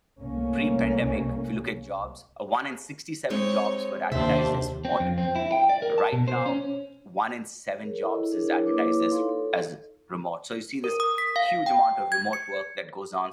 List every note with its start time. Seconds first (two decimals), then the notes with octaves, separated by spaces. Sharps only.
0.18 C2 A3 A#3 C#4
3.30 G#3 C4 D#4 C#5
4.12 D#2 C3 D4 C5 E5
4.85 C4
5.00 F2
5.18 C4
5.36 E4
5.52 G5
5.69 D5
5.82 A#4
5.98 A5
6.12 B2
6.28 C5
6.46 C#4
7.83 G#4 A#4 C#5
8.01 E4 A4 D#5
8.31 D4 E4 G#4 A#4 C#5
8.66 A#3 E4 B4 C#5 D6
9.10 D#4 F4 A4 C#5 F5 C6
9.31 A4
10.84 A#4
11.00 D#6
11.18 B6
11.36 F5
11.66 G5
12.12 G#6
12.33 C#7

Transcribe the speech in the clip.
pre pandemic, if you look at jobs, uh, one in 67 jobs were advertised as remote. Right now, one in seven jobs is advertised as, as remote. So you see this huge amount of remote work that goes on.